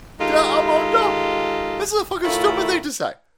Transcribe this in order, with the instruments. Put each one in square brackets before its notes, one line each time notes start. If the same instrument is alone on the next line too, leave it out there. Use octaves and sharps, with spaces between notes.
[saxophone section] D#3 G#3 D#4 F4 G4 A4
A2 D#3 A3 E4 F4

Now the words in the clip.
Yeah, I'm armed up. This is a fucking stupid thing to say.